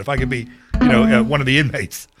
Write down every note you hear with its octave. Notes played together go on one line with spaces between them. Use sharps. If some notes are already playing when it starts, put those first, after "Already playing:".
B3
A3
B3
A3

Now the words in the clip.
If I could be, you know, uh, one of the inmates.